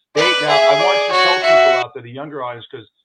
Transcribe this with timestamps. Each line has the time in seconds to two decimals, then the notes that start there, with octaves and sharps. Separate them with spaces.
0.16 B4 D5
0.48 G#4 E5
0.80 D5
1.11 F#4 C#5
1.42 F#4 E5